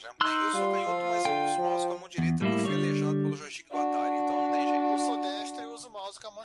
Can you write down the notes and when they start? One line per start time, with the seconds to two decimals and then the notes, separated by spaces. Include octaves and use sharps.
0.21 D#4 C6 E6 F#6
0.54 G3 F4
0.87 F3
1.25 D3 G5
1.58 F3
2.18 E2
2.41 A2 G3 A3 A#3 E4
2.65 D3 G3 C#5
3.71 D4 F#4